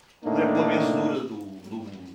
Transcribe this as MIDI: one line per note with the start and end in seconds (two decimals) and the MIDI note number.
0.24 1.13 45
0.24 1.13 58
0.24 1.13 62
0.24 1.13 63